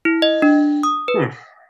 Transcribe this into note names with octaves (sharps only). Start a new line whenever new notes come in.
E4
D#5
D4
D#6
B4